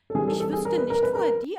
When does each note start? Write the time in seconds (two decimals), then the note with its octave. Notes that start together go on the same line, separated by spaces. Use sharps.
0.10 A4
0.15 E3 G3 C4 G#4
0.28 A4
0.40 A4
0.53 G#4
0.65 A#4
0.78 B4
0.90 A#4
1.03 B4
1.15 A#4